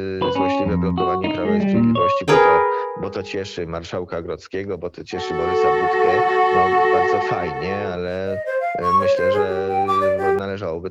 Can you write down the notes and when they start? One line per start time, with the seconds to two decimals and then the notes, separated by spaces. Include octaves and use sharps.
0.22 B4
0.35 C#4
0.65 F2
0.98 F#4
1.24 D#4
1.45 G#3
1.60 G3
1.75 A#2
1.95 C#5
2.28 G#4 A#4 B4 G5
5.15 F#4 A4
8.26 D#5
8.46 C5
8.60 F5
8.82 C#6
9.00 C#5
9.15 C5
9.33 G#4
9.48 G4
9.68 G5
9.87 D6
10.00 D5
10.17 G4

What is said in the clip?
złośliwe blokowanie Prawa i Sprawiedliwości, bo to, bo to cieszy marszałka Grodzkiego, bo to cieszy Borysa Budkę. No bardzo fajnie, ale e, myślę, że należałoby